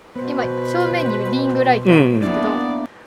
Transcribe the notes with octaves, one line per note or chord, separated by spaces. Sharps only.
B2 B3 B4 C5
A#3 B3 D4 E4 D5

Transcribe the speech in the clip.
今正面にリングライトなんですけど、